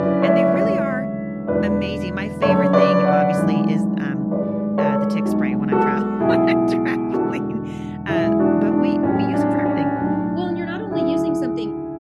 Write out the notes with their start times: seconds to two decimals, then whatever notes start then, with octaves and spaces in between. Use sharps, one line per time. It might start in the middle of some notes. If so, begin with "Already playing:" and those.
Already playing: F#1 F#2 D3 F#3 C#4 E4 B4 D5
0.22 C#5 E5
0.53 D2 C#3 E3 G#3 C#5 E5
1.47 E1 E2 D3 F#3 B4 D5
2.42 F#1 F#2 D3 A4 C#5
2.73 B4 D5
3.05 D5 F#5
3.36 G#1 F#2 E3 G#3
4.31 A1 G#2 G#3 B4 D5
4.78 A4 C#5
5.25 B1 B2 G#3
5.72 F#4 A4
6.20 C#2 B2 F#3 E4 G#4
7.13 E1 E2 D3 F#4 A4
8.08 F#1 E2 B2 G#3 E4 G#4
8.39 D4 F#4
8.71 D4
9.03 A1 A2 F#3 C#4
9.34 D4
9.66 C#4
9.97 B1 A2 F#3 D4
10.91 D2 C#3 F#3 E4 G#4